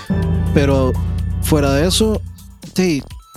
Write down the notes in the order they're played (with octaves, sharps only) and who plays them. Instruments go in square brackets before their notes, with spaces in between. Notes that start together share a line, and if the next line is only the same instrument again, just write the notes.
[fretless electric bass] A#1 F2 E3 G3